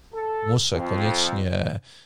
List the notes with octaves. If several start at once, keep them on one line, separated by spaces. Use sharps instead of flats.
A4
F2